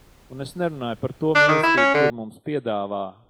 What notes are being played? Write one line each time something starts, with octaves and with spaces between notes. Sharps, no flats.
D4
D#3
E4
C#4
D3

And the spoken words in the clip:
Un es nerunāju par to mīlestību, kur mums piedāvā